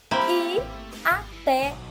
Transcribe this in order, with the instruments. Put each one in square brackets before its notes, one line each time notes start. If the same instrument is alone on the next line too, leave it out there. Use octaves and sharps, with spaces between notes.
[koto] A#3 C4 G4 [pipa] E4 [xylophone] C5 A#5